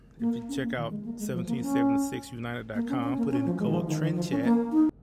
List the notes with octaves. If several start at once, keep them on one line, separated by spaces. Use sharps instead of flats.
A#3
C#4
A#3
D#3
G#3
A#3
G#3
F3
A#3
C#4
A#3
C#4
C#4
A#3
C#4
F3
G#3
D#3
F3
D#3
D#3
F3
C#4
A#3
D#4